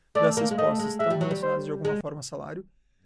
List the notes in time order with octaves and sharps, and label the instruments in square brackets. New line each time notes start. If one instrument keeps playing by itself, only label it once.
[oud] A3 [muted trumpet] D5
[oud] A#3
G#3
[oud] A3 [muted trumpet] D#5
[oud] G#3
[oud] G#3 [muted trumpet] E5
[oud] G3
F#3
G3
[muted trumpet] C5
[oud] G#3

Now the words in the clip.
das respostas estão relacionadas de alguma forma a salário.